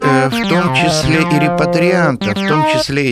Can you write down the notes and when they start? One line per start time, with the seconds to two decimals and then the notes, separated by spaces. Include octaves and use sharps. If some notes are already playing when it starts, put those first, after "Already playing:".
Already playing: C4
0.32 A#3
0.44 G3
0.55 F3
0.67 C3
0.79 F3
0.91 D#3
1.03 C3
1.14 F3
2.21 G3
2.36 G3
2.52 D#4